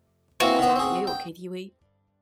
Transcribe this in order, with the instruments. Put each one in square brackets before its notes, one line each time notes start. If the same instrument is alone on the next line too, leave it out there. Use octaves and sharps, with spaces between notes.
[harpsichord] E3 A#3 C4 [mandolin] F#4
[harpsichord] D#3 B3
C4 G#4
G5